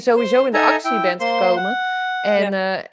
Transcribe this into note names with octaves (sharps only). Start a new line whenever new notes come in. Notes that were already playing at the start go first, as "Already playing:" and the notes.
C5
D#4 A4 E5 G#5 A#5
E4 G5
A#3 C5 C6
F#5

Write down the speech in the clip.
sowieso in de actie bent gekomen. En, uh,